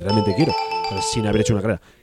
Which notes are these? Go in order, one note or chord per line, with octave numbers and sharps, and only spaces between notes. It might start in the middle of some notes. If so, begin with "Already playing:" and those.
Already playing: C5
A4 A5
E5
G5
A4 A5
G5
A4 A5
G5
A4
A5
A4
B4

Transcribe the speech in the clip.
realmente quiero, ¿sabes? Sin haber hecho una carrera.